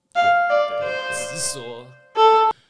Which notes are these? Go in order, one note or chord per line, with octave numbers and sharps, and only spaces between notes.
F5
D5
C5
A4